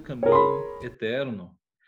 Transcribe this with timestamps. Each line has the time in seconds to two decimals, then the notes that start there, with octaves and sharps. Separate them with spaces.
0.23 C#5
0.26 A#4
0.29 G#4
0.32 C6
0.35 B5